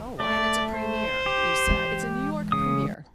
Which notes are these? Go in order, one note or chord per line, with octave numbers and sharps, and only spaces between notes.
A3 D5
C5
G4
E3 G#3
C#3 D#6